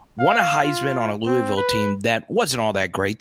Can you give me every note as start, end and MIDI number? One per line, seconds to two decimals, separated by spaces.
0.19 0.62 77
0.64 1.12 65
1.26 1.53 60
1.57 1.93 71